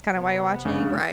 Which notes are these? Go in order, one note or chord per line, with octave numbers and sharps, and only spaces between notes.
C3 B3
C#3 D4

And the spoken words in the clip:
kind of why you're watching. Right.